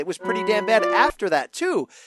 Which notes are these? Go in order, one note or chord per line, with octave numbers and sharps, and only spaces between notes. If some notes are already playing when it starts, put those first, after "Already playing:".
F#3 B5
F4 D5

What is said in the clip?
It was pretty damn bad after that too.